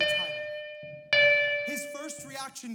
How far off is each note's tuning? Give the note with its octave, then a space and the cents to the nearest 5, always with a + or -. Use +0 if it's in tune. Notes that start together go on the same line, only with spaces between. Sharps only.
D5 +40
D5 -15